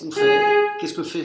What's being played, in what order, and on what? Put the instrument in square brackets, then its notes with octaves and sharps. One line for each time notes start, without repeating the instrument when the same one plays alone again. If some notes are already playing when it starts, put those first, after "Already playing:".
[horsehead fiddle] G#4